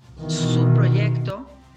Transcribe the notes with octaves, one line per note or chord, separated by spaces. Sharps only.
B2 D#3 E3